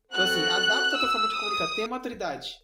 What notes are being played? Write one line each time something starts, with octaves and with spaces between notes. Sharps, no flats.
C4 F#4 A4 F#6
E6
D#6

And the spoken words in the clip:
Então, assim, adapta a tua forma de comunicar, tenha maturidade.